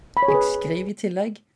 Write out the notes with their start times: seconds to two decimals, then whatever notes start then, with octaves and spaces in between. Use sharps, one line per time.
0.17 B5
0.22 C#5
0.28 G#4
0.34 B4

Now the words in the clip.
Jeg skriver i tillegg.